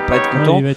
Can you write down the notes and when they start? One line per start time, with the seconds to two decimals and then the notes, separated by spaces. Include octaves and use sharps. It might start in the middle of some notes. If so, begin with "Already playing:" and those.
Already playing: G3 B3 D#4 G4
0.11 C#5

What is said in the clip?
pas être content.